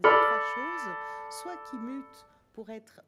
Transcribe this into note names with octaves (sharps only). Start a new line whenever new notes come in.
A4 D5 B5 F6